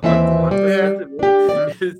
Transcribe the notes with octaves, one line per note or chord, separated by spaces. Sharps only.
D#2 E3 C4 E5
G3
D4 G4
D5